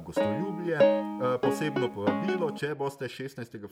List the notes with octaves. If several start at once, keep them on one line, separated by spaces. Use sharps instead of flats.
G#3 D#4 C#5
G#3 D#4 C#5
G#3 C#4 G#4
F#4
G#3 C#4 D#4
F#4